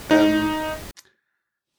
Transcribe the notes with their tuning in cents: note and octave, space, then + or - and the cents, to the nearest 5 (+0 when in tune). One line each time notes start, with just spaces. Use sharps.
D#4 +0